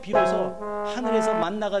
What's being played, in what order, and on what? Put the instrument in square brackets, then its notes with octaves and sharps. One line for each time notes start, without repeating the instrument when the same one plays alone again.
[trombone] F#3 [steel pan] C5 E5 G#5
[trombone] G#3
A3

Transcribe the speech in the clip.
비로소 하늘에서 만나가